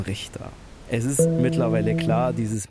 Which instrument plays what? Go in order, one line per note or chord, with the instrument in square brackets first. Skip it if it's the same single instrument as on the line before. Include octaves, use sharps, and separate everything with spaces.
[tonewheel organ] E3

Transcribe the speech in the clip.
Richter. Es ist mittlerweile klar, dieses